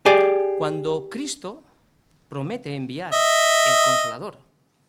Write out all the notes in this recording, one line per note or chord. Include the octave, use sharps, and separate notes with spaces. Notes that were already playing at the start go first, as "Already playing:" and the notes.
G4 G#4 D5 G#5
D#5 E5